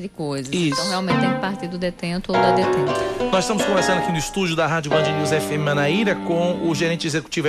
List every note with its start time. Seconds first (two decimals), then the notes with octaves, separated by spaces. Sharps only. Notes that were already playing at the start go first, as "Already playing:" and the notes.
0.72 C5 C7
1.10 D3 A#3 C4 B4
2.33 B2 E3 C#4 A#4 F5 G#5
2.62 G#2 D3 F#3
2.87 A2 F4 G4 D5
3.20 B3
3.59 C#4 D4
3.77 D#2 G#4 F5 G#5 A#5
4.91 G3 D4 G4 C#5 D#5